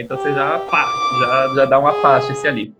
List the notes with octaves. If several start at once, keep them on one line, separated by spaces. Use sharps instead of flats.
G4
D6
G#4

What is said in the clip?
Então você já, pá, já, já dá uma faixa esse ali.